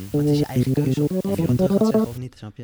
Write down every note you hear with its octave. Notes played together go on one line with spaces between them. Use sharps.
D3
B2
C3
D3
C3
D3
F#3
G3
E3
B2
F#3
G3
A3
A3